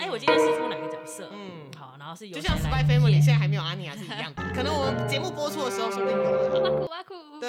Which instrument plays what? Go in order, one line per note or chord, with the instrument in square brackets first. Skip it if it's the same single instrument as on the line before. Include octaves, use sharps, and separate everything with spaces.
[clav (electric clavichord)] D#4 A#4 B4
[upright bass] D3
[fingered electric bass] F2 C#3 F#3 [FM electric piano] G#4 A4 A5
[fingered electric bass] B2 A#3 [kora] D3 G#3 [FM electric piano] F5 F#6
[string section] G3
[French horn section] D2 C5
D2